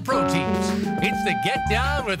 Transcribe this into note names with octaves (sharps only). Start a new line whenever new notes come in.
F#3 C#4 E6
G3 A3
G5
D2